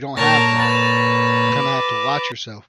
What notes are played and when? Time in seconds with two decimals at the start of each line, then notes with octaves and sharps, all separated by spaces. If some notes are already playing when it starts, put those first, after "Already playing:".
0.17 A#2 A#4 C#5 A5 A#6 F7
0.60 B4 A6 E7
1.60 D6